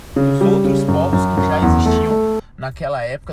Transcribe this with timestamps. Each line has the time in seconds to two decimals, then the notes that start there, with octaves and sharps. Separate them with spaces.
0.16 C#3
0.41 G3
0.65 C#3
0.88 F#2
1.13 F#2
1.37 F#2
1.62 E2
1.86 A3
2.10 A3